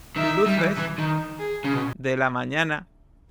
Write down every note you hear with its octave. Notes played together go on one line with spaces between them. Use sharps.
D#3 E5
G3
E3
E3
D#3
G#4
C#3
B2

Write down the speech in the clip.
luces de la mañana